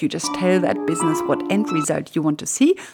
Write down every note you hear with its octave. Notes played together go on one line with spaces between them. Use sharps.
D4 B5 D6
D4
G#4
E6
F4 B5 D6
D4
D4
E6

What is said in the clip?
You just tell that business what end result you want to see,